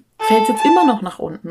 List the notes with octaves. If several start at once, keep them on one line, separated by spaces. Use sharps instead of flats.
A4
A5